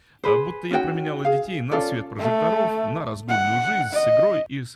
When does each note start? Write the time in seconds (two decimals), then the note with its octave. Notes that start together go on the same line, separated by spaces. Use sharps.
0.24 G#4 B4 C5
0.71 C#4 D#4 F#4 G5
1.25 G#4 F5
1.71 C#4 F4 A4 D5
2.19 A3
3.29 F#5
3.93 D#5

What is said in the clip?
Э, будто я променяла детей на свет прожекторов, на разгульную жизнь с игрой и с